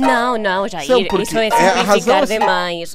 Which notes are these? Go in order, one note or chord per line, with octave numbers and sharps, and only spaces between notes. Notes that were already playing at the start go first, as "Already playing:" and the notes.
A#4 D#5 E5 G5
A#5
B3 A#4 D5 F5
B3
D#5 G#5 A5 B5